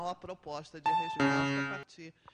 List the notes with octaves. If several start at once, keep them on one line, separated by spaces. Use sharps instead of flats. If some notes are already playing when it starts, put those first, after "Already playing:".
A5
C#3